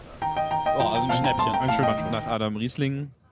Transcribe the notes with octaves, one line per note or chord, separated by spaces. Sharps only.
D#3 G5 A#5
D#5 G5
D#3 G5 A#5
D#5 G5
F3 G5 A#5
G5 A#5
C4 F5 A5
G5 A#5
A3 A5 C6
G5 A#5
A2 F5 A5
D#5 G5
D#3